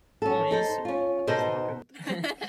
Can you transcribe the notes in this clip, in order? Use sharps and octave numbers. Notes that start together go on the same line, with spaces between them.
C#4 A4
D#4 A4 C5
C#4 F4
B2 D#4 A4 C5